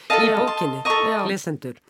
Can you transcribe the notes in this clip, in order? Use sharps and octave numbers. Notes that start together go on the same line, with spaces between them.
A4 D#5 F5 A5
A5 C6
A4 D#5 A#5 C#6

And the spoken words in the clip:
í bókinni, lesendur.